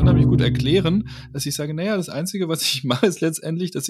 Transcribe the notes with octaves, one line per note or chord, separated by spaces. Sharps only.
C#2 B2 D3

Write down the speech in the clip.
unheimlich gut erklären, dass ich sage, naja, das Einzige, was ich mache, ist letztendlich, dass